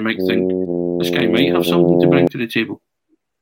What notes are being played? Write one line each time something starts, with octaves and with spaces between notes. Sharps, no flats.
F#2
F2
F2